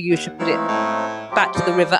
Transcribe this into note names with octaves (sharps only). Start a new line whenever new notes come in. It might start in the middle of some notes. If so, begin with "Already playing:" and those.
D#2 F#5
E3 F3 G#3 A3 C4 C#4 D#4
A2
C3 F#3 G#3 F4 G4 D6
F3 G3 D#5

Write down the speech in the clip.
you should put it back to the river.